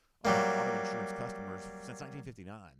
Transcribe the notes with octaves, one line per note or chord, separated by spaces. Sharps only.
F#3 G3 A#3